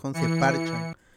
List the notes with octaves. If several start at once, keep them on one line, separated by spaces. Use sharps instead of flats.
E3 C#7